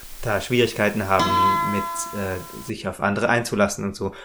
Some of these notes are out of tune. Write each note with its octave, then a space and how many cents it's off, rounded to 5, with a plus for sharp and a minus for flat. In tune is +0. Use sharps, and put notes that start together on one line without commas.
E4 +45